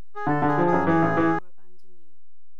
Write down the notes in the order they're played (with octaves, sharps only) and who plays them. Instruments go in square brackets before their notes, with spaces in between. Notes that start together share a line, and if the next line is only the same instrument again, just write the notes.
[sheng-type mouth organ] G#4
[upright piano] D3 [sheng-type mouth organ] A4
[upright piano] D3
[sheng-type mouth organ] G#4
[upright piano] F3
[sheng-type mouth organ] G#4
[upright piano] F#2
[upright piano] E3 [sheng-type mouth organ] G#4
[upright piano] A1
E3